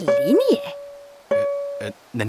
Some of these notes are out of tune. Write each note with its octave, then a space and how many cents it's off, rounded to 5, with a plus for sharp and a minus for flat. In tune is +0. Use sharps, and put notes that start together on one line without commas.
C#5 +45
C#5 +35